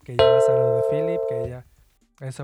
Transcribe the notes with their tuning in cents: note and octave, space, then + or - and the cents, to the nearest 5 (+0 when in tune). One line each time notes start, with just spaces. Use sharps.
A4 +40 C5 +0 E5 +0